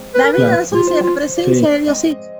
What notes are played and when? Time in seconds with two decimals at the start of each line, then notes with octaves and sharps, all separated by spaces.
0.15 B4
0.24 A#4
0.33 B4
0.74 F4
0.89 F4
1.03 F4